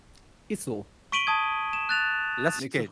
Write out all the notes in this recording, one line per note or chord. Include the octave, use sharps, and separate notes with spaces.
C#6 B6 D7 D#7 F#7 G7
A5 D#6 G#6
E7
F#6 A6 F7